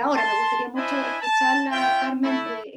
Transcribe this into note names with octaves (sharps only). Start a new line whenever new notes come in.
A5 C6
D4 E4 C5 D#5 G#5 B5
A5
C#4 F4 E5 G5
A3 E4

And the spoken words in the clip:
ahora. Me gustaría mucho escucharla, Carmen, eh,